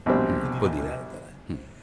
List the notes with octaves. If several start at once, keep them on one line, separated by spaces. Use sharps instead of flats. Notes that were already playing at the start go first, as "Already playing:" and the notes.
A#1 B2 G3 C4